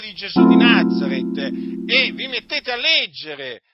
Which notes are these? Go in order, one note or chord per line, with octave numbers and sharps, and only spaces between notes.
F#3 A3 B3 C4 E4 F4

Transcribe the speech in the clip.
di Gesù di Nazareth e vi mettete a leggere